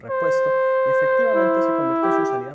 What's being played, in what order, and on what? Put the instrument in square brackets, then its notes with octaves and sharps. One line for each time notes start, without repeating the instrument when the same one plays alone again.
[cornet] C5
[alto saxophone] E4
[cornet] G4